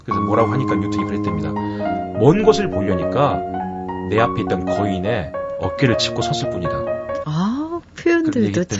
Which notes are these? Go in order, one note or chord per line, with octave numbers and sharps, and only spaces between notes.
G#2 C#6
C#6
C6
C6
C6
C6
A#5
D#5
F#2 F5
D#5
F5
D#5
C#5
D#5
F5
F#5
F#2 G#5
A#5
C#6
F#5
D#5
F5
D#5
C#5
C#5
A#2
C#5
D#5
F5
D#5
C#5
D#5
C#5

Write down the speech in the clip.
그래서 뭐라고 하니까 뉴턴이 그랬답니다. 먼 곳을 보려니까 내 앞에 있던 거인의 어깨를 짚고 섰을 뿐이다. 아, 표현들도